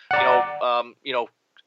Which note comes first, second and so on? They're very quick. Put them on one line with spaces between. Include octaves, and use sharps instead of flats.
F#5 D5 A#5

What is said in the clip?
you know, um, you know,